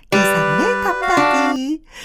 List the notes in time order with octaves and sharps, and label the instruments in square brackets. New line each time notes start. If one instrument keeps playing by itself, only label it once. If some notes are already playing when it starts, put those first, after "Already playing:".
[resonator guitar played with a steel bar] G3 [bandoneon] B4
[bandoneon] F#4 F5
[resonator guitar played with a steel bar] D4